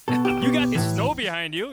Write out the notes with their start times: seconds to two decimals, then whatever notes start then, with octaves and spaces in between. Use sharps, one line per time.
0.08 B2 A4
0.25 G4
0.42 B2
0.75 A2 E3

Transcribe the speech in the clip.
You got the snow behind you.